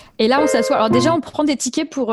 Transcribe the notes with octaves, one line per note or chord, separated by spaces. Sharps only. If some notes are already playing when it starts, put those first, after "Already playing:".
A4 A#4 C5 D#5
B2 F4 C6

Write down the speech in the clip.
Et là, on s'assoit. Alors déjà, on prend des tickets pour...